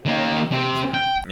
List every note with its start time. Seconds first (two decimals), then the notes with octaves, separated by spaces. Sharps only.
0.06 D#3 A#3
0.52 C3 C4
0.94 G5